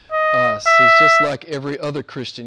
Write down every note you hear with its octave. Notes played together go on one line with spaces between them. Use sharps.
D#5
E5